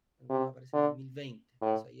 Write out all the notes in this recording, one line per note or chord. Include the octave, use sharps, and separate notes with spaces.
C3
D3
A2